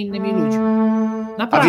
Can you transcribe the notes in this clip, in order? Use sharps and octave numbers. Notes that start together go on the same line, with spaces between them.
A3